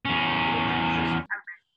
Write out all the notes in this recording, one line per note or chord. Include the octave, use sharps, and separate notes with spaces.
E2 C#4